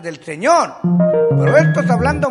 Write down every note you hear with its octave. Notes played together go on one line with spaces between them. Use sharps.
F3
D#5
A#4
C#3
G#6
D#3
F3
E2